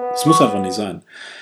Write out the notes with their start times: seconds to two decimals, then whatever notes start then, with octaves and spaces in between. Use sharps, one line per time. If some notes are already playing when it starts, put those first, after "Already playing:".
Already playing: B3
0.27 C#6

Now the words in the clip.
Das muss einfach nicht sein.